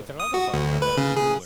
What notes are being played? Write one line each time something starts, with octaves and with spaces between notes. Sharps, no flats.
D#6
F#4
D2
B4
C#3
G#4